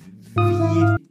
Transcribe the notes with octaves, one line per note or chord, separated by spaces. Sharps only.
G#2 F4 D#6
E4
F5